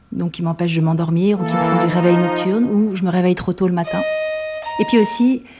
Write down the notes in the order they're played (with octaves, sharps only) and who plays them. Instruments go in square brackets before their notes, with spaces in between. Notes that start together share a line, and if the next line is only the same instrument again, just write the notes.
[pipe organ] E3 A#3 A4
F3 D#4
[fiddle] D#5
A#5